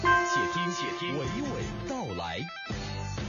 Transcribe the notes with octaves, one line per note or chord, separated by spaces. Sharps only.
F4 C6 G6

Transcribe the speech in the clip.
且听且听娓娓道来。